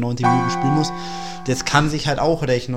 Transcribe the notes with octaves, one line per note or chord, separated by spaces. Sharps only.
F3 F#5 G5 B5 C#6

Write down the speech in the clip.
90 Minuten spielen muss. Das kann sich halt auch rechnen.